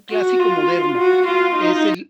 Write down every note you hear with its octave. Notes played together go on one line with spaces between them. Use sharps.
F#4
F4
F#4
F4
D#4